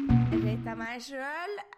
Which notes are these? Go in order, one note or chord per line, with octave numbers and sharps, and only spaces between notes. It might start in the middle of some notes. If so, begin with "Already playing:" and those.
Already playing: C#4
B2 A#3
E4